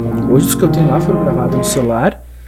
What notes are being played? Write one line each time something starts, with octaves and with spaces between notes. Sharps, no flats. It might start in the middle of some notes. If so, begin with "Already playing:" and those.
Already playing: A#2
A#2
C#3
D#3
F3
F3
G#3
F3
G#3